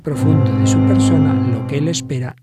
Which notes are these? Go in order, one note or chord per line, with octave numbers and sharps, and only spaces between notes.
G#2 B2 C4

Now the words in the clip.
profundo de su persona lo que él espera